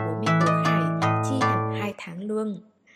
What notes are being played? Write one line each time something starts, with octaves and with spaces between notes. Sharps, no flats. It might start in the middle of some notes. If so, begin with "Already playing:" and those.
Already playing: A2 E5
E3 E5
D5
D#5
E3 D5
A2 D#5
A2 D5